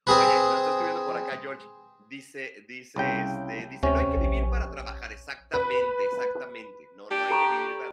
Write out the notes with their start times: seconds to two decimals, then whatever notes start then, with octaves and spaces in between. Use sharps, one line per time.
0.07 C4 G#4 B4
2.96 C2 C#3 G5
3.83 D2 C3 C#4
4.16 A#1
5.54 B4
7.12 D4 G4
7.31 A4 A#5 C#6